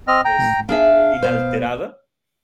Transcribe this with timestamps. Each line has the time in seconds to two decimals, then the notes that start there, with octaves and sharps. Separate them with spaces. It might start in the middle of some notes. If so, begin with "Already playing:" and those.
0.08 C4 D#5 F6
0.25 G5 A#5
0.69 D4 G#4 E5 F5
1.22 B2 C5